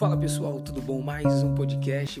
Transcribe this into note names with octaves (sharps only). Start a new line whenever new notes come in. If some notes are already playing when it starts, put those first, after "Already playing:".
Already playing: D3
C#3